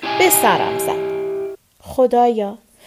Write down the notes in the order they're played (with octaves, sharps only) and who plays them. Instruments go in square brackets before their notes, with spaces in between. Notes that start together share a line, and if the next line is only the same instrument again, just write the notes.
[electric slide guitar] E4 G4 D5 D#5 G#5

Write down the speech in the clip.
به سرم زد. خدایا